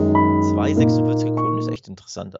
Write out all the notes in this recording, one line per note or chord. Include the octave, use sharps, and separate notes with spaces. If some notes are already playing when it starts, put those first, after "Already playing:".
Already playing: F#2 D#3 G#3
B5
A#2 A#3 D#4
C#6